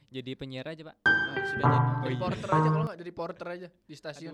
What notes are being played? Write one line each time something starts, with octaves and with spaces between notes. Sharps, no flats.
G6
G4
B2 D3 C#4
D#3